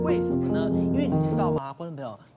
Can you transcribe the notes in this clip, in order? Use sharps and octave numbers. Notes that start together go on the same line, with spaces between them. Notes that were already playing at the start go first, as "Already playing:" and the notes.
Already playing: F2 F3 A#3
F4
C3
G#3
F2
F2
D#3
A#3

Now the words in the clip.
为什么呢？因为你知道吗，观众朋友，